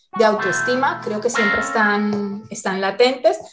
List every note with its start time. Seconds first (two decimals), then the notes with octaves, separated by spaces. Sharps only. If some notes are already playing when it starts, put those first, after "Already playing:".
0.13 F#4
0.38 B2 E3 A3 F4
1.34 C4 C#4 A4 A#4 D5 F5
1.77 A4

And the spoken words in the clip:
autoestima creo que siempre están, están latentes.